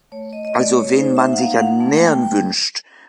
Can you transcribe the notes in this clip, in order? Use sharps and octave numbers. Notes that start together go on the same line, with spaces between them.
A3 C#5
D#5
D#5
A3 D5
C#5
D#4 C5
E5
F#5
A#3 F5
F5
F#5
A3
G5
A3 G5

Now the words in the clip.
also wenn man sich ernähren wünscht